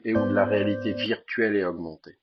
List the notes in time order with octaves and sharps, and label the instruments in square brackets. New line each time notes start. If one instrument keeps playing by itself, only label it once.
[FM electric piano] G#2 B3 C5 D5 G6